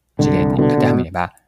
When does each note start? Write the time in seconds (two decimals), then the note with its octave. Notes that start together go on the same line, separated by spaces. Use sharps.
0.19 C2 D3
0.39 C2
0.58 B2 D3
0.77 B2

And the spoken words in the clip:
事例に当てはめれば、